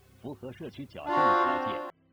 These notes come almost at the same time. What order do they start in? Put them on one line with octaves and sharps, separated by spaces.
D4 F4 F#4 C4